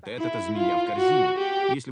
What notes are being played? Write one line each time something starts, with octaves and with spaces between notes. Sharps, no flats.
E4
F4
F#4
G4